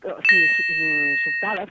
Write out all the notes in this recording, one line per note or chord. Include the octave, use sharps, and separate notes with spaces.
A#6 E7